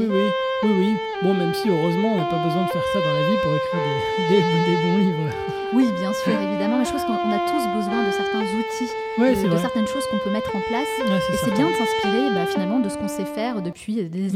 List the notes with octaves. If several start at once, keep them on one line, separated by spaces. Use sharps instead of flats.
C5
A4
G4
A4
F4
C5
A4
G4
C5
D4
F4
G4
A4
A4
C5
A4
C5
A4
G4
D4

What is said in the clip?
oui, oui. Oui, oui. Bon, même si heureusement, on n'a pas besoin de faire ça dans la vie pour écrire des, des, des bons livres. Oui, bien sûr, évidemment. Mais je pense qu'on a tous besoin de certains outils, Ouais, de, certaines choses qu'on peut mettre en place. Ouais, Et c'est bien de s'inspirer bah, finalement de ce qu'on sait faire depuis des